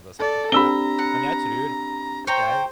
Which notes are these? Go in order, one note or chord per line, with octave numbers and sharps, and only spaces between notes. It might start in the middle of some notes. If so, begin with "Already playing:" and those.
A4 D5
C4 D4 G4 A#5 B5 E6 G7
F#5
C5 C#5 G5 A#5